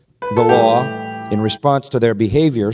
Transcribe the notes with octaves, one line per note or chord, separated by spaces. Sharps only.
B4
A4
A2 E3 G3 G4